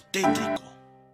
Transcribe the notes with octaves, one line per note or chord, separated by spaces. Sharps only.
G2 D3 A3 E5 G5